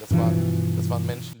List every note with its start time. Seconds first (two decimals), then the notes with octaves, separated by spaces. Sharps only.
0.10 G2 B2 E3 F3